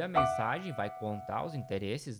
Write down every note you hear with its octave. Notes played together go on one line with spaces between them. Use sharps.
E5 F#5 D6